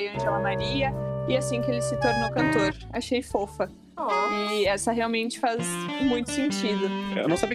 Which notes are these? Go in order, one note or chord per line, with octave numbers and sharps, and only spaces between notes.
C2 C#5
D5
G#5
D#1 D#4 C#5
G#4
F3
D4
D4
G3
G4